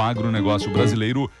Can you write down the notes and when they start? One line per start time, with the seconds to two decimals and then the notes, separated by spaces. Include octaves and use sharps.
0.16 C5
0.36 D4
0.61 G#4 A4 A5
0.76 A2 D4 G#4 E5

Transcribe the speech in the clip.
agronegócio brasileiro